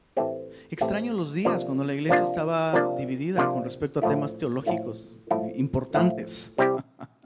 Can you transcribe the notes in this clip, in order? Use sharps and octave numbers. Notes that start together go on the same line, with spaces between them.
A2 E3 A3 C4 G4
A2 E3 A3 C4 G4
C3 F3 A#3 D4 F4
C3 F3 A#3 D4 F4
C3 F3 A#3 D4 F4
C3 F3 A#3 D4 F4
A2 F3 A3 E4
A2 F3 A3 E4
A2 F3 A3 E4
A2 F3 A3 E4
C3 G3 C4 E4 G4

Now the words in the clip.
Extraño los días cuando la iglesia estaba dividida con respecto a temas teológicos importantes.